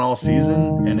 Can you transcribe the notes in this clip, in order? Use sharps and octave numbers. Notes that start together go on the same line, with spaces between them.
F2 C3 D#3 G#3 D#4
C3 G#3 D#4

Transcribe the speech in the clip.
all season, and